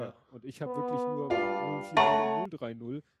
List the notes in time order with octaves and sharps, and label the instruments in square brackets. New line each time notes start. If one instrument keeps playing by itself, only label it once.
[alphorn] B3
[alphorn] G2 [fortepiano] F4 D5 F5
[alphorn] A3 [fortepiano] C#5 F#5 A#5 [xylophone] E5 A5 C#6